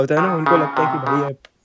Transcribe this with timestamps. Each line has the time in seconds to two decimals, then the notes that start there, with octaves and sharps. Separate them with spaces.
0.17 D#3
0.46 C#3
0.77 C3
1.07 C#3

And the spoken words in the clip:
होता है ना उनको लगता है कि भाई अब